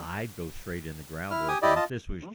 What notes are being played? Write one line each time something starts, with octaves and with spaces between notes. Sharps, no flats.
E4 F6
G4 G#5 D#6
E4 G4 D5 D#5
F4 D#5 A5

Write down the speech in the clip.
I'd go straight in the ground with them. If this was okay.